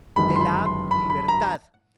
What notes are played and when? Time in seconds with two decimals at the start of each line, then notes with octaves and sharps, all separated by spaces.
0.16 G1 F#2 D#3 G#3 B5
0.36 C6
0.41 B5
0.66 C6
0.91 B5
1.10 B5
1.28 A#5